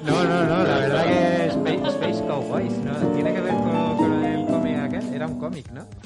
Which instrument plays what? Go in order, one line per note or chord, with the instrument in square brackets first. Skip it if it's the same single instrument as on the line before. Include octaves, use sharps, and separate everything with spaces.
[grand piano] C#3 F3 A3 G4
F#4
E4
G#2 E3 G3 E4
G#4
A4
D#5
G2 E3 G3 C4 D#4 F5
E5
F5
D5
D3 F3 G#3 C4
D5
D5
C#5
A2 F3 A3 D4
A#2 G3 B3
D3 F#3 A#3 D5
D#5
A#2 G3 B3 D4 G#5
A5
G#2 D#3 G#3 B3 A#5
F5
B2 G3 C4 D#4 E5